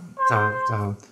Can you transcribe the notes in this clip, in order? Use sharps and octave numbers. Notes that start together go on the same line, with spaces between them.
C5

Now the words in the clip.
tá, tá